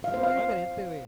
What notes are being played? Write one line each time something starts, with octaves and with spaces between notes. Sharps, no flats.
F5
C5
F5